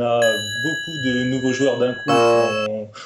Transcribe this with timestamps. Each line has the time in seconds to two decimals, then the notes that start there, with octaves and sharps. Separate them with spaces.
0.22 G#6 F#7
2.08 A#2 C#6 E6 E7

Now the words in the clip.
a beaucoup de nouveaux joueurs d'un coup, on,